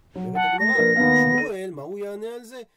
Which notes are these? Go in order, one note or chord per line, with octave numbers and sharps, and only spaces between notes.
F#3
F#5 A5
A3 A#6
A#1 A#4 B4
D#2 B3 F5
A4 D#7